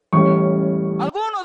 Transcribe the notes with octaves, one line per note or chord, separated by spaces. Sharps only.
A1 A2 G3 C#4 C#6